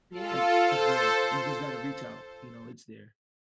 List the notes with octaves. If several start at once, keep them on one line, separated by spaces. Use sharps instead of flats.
F4 A4
A4 C5